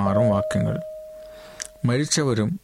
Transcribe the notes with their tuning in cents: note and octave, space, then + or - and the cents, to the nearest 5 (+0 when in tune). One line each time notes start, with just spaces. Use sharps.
D#5 +0